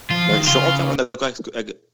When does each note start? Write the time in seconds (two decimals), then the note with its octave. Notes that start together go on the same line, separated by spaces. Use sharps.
0.11 F3 F4
0.30 D#3
0.48 C#3 F4